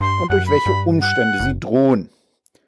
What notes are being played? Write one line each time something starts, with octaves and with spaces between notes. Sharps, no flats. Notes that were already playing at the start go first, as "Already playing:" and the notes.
G2 C6
F#2 F#5
B5
G2
F#5
F#1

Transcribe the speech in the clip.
und durch welche Umstände sie drohen.